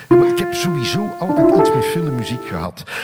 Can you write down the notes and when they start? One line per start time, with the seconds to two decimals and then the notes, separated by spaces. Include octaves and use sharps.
0.11 F4
1.29 D4
1.37 E4
1.44 F4
1.52 G4
1.59 A4